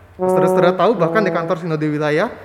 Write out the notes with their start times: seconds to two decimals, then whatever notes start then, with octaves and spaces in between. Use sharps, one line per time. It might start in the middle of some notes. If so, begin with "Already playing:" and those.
0.20 F#3
0.96 E3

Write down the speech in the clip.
Saudara-saudara tahu bahkan di kantor Sinode Wilayah